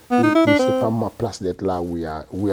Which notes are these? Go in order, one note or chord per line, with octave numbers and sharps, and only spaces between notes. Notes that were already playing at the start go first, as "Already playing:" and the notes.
B3
D#4
E4
D4
C4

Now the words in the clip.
Et, et c'est pas ma place d'être là où il, y a, où il y